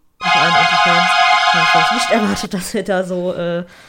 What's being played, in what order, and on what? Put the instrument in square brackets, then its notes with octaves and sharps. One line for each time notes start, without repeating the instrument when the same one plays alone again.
[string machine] F5 F#5 G#5 C6 D#6